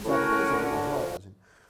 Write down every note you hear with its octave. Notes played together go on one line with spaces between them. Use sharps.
A2 C#4 F#4 A#4
D3
F#3
F3